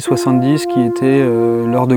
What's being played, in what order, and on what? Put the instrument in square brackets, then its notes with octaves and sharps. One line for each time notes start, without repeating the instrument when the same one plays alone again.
[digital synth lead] F4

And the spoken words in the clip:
70 qui était l'heure de